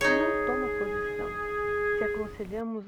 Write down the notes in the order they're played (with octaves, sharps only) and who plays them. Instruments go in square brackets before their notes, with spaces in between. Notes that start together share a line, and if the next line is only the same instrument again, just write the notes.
[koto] D#4 C#5 [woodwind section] G#4